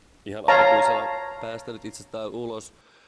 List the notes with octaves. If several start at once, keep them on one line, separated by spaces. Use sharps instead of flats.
C#5 F5 A5 A#5